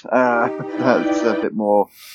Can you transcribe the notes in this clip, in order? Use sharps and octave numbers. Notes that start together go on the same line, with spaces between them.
D#4 G4
D#4 E4 B4 D5 G5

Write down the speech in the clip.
Uh, that's a bit more